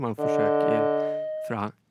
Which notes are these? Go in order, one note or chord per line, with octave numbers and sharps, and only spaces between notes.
D3 D#5